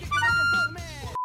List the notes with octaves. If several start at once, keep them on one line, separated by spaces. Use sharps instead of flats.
D6
F#6
A#5
F6